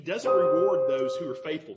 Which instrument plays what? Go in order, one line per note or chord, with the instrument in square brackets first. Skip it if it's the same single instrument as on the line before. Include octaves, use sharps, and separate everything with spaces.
[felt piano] G4 C5 D#6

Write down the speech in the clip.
doesn't reward those who are faithful